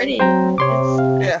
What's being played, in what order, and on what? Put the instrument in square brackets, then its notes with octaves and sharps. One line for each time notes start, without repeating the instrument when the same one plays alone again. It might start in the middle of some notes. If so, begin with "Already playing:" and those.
[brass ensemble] F#3 C4 [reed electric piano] C5 G5 A#5
[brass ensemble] C3 [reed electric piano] C#5 C6 D6
[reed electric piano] F5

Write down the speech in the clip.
pretty. It's Yeah.